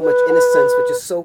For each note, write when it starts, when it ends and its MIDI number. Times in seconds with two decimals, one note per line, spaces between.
0.02 0.95 71